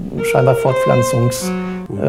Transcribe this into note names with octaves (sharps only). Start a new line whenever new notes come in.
A#4
C5
F#3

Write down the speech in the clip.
scheinbar Fortpflanzungs-